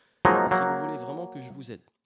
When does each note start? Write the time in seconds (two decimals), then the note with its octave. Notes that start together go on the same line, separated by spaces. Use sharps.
0.25 F3 F#3 G#3 A#3 D#4
0.51 F#3 A#3